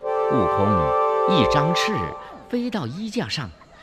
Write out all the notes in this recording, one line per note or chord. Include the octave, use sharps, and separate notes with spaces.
G4 A4 C5 D5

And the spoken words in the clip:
悟空一张翅飞到衣架上，